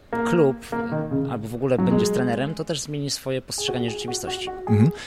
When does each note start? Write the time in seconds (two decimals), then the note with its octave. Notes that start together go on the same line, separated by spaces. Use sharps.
0.13 A#3
0.72 A#3
0.92 D#3
1.11 C#3
1.78 F#3
1.91 G#3
3.58 G#4
3.68 F#4
3.79 F#4
3.88 G#4
4.08 F#4
4.27 F#4
4.47 F#4
4.67 G#4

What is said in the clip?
klub albo w ogóle będzie z trenerem, to też zmieni swoje postrzeganie rzeczywistości. Mhm.